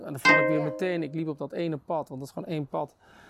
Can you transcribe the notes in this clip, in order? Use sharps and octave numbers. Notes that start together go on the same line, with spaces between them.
D#4 C5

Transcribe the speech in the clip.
En dat vond ik weer Ja. meteen. Ik liep op dat ene pad, want dat is gewoon één pad.